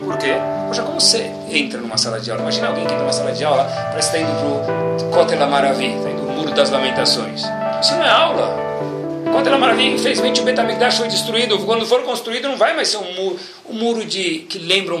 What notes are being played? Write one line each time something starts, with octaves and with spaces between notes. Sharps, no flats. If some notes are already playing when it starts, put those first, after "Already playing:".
Already playing: D3 D4 G4
D3 E5 A5
E5
D5 G5
G3
G3
A3
B2
D5
A3 B4 E5
A4 D5
B2 B4 E5
E3
D5 G5
E5
A2 D5 G5
D5 G5
A2 B4 E5
E3 G4 B4
A3 B4 E5
D5 G5
A3 D4 G4
D5
G4 B4
D3 A4 D5
D5 G5
A3 D5 G5
E5 A5
A5
D3 D5 G5
G3 E5 A5
E5
D5 G5
D3 E5 A5
D5 G5
B4
D3 A4 D5
A4 D5
D3 G4 B4
E4
A3 E4
D4 G4
A3 G4 B4
A3 B4 E5
D3 E5 A5
D3
G3